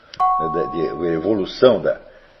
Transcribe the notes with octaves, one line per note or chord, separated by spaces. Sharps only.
F#5 C#6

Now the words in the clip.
de, de, evolução da,